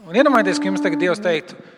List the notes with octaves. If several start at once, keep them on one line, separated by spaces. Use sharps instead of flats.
D#4
D4
A3
G#3
A3